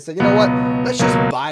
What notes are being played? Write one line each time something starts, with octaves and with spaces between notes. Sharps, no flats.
C#2 B2 F#3 B3
C#2 B2 F#3 A#3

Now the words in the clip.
said, you know what? Let's just buy